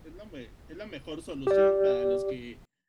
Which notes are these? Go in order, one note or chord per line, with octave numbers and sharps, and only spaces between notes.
G4 D5